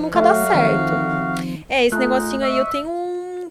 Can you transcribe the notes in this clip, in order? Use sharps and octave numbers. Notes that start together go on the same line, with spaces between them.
A3 F#4 A4 E5 F5
D#3 F3 C4
G#3 A3 D#4 F4 F#6
D#5 E5 C#6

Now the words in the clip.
nunca dá certo. É, esse negocinho aí eu tenho um